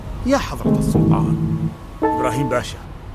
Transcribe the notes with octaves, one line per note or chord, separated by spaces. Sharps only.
C3 D#3 G#3 A3 C4
G2 B2 D#3 E3 A3
D#4 A4 A5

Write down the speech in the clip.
يا حضرة السلطان. إبراهيم باشا